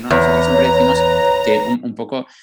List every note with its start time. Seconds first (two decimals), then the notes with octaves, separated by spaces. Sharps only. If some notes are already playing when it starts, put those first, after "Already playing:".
0.11 E2 B4 C#5 A#5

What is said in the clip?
¿no? Nosotros siempre decimos que un, poco